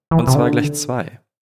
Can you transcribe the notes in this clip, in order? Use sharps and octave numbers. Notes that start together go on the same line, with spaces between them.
E3
C3
D3